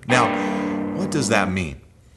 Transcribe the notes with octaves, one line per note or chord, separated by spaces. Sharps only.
G2 A#3 D4 A#4 B4 G5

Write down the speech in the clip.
Now, what does that mean?